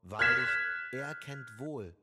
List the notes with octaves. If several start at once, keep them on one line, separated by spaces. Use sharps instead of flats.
F6 F#6 G#6 B6 E7